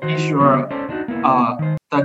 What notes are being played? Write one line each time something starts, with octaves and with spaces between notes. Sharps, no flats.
D#3 F#4 C5
D3 F#3 G3 A#3 B3
C#4 A4 C5 D5
D3 D4 D#4 F#4
A#3 B3 E4
D#3 C5